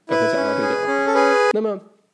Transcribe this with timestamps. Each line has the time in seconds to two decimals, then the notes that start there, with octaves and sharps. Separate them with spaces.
0.09 E4 B4
0.36 C#4
0.62 G#4
0.87 C#4
1.07 A4
1.14 G#4 B4